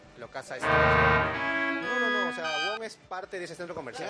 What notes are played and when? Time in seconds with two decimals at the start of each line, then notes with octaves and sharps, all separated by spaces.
0.61 D#2 A2 C3 D#3
1.32 C#4 E4
1.82 B3 G#6
2.44 G5 D#6 F#6 G6